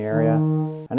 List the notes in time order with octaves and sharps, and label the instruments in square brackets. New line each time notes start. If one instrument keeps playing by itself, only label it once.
[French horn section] D#3